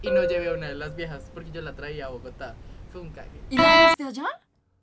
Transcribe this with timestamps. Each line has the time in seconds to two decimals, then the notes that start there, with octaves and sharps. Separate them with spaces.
0.06 C5
3.59 E4